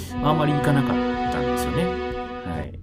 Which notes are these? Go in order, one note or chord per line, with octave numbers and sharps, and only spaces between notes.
B3 F#4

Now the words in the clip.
あんまり行かなかったんですよね。はい。